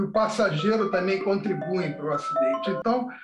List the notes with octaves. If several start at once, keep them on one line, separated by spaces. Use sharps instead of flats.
D#5
A#4
D6
F5
G4
C#4
D#5
C#5
E6
E5
C6
C5